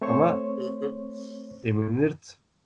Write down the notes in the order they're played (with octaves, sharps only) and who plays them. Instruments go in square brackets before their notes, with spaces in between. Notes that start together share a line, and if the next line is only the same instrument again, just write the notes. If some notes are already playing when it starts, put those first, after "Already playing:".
[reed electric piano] A3 C4 C5 C#5 C#6